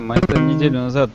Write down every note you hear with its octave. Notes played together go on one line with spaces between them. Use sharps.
F3
F#3
G2
D#3